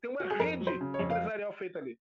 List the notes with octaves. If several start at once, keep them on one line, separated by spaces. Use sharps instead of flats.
F#4
G#4
F2 A#4
F#3
C5
C#3
C#5
F2
F5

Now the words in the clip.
Tem uma rede empresarial feita ali.